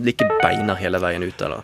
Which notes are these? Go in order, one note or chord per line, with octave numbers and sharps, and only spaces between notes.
D#5
A4
F#5